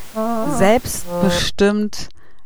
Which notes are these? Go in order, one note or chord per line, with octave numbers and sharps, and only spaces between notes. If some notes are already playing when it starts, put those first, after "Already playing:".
A3
A#3
A3
D4
A#3
F3